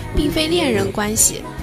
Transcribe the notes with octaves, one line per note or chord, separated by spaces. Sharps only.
C3 E3 F3
C#7
E3 F#3
F4 C#5
G#1 D#2 G3 A4